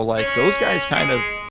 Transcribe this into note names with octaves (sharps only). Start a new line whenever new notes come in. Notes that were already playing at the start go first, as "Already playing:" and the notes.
C#4
G#3